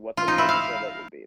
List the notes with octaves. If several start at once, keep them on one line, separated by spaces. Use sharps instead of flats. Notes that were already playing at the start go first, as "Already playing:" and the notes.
F4
D#4
E4
F5